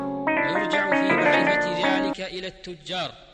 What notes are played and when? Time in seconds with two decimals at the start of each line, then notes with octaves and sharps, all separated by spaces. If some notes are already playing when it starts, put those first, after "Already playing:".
Already playing: C#3 F#3 A3 C4 C#4
0.27 D#4
0.37 D4 E4
0.55 D#4 F4
0.73 D4
0.92 C#4 D#4
1.10 D3 F3 A#3 E4
1.18 D#4
1.26 D4
1.33 C#4 D#4
1.47 D4
1.83 C#4 D#4